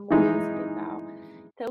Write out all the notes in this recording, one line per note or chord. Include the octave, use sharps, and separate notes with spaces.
E3 G#3 D#4